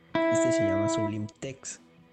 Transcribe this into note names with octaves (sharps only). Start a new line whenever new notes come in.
E4